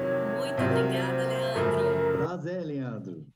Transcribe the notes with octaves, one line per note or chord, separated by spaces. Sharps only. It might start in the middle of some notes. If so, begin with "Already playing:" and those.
Already playing: F2 C3 D#3 F#3 C#5
C2 C3 F#3 C4 F4 C5
A#4
C5
C5
F#2 C#3 F3 A3 A#4